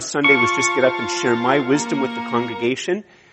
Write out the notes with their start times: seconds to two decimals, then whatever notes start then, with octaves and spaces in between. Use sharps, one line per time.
0.24 F4 A5 C#6
1.75 A#3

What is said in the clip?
Sunday was just get up and share my wisdom with the congregation,